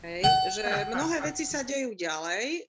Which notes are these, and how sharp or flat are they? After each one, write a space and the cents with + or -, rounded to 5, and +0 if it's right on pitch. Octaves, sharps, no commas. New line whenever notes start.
F#5 +30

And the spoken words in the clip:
Hej? Že mnohé veci sa dejú ďalej.